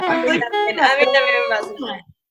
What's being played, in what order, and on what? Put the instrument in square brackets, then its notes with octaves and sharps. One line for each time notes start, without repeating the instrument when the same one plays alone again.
[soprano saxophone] F#4
E4
G#4
C#5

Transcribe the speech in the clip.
A mí también, me pasa.